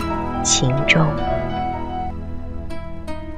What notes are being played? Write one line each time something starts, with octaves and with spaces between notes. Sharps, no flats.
B2 A#5
B2 G5
G5
B2
E5
A#2 E5
D5
C#5
A#2 D5
F#5
B2 E5
B2 F#5
B2 A#5
F#5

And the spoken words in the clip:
情衷。